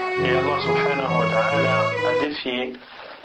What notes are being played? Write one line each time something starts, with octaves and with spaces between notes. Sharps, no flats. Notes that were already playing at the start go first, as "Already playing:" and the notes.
Already playing: F#4
F#2 C#3 E3
F#2 C#3 E3 G#4
G#2 E3 C#5
A2 E3
D#3 B4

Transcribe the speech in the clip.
et Allah subhanahu wa ta'ala a défié